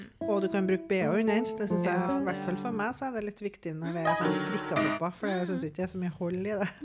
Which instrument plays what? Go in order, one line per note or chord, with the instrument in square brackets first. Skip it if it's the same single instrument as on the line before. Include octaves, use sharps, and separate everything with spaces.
[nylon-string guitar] E4
A3
A4
F3
C#4
D3
[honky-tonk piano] D#5 G#5 B5
D3 D#3 F#3
C2 G#2 D#5 D7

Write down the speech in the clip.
Og du kan bruke BH under. Det synes jeg, Ja, i hvert fall for meg, så er det litt viktig når det er sånn strikkatopper, for jeg syns ikke det er så mye hold i det